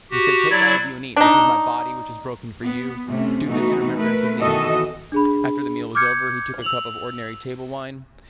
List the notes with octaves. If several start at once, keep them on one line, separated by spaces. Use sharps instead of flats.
F#4 G4
F#3 E4 D5 G#6
D4 D#4
B3
C3 A3 C#4
B2 E3 A3 D#4 F#4
A3 A#4 B4
B2 D#3 E3 F#4 A4 D#5
D4 G#4 B5
D6 F6 G6 G#6 C#7
E6 F7 F#7